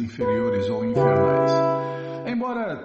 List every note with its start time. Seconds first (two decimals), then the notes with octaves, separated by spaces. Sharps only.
0.21 B4
0.96 C#3 E4 G4 B4